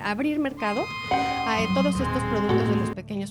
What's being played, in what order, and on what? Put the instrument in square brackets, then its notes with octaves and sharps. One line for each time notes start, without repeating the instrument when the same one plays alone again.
[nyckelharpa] C6 D#6
[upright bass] C#4 [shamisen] F#5 G5
[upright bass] G2 F#3
[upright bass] D#1 [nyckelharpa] G#3 C4
[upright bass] A2 B3 [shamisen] F#4 A4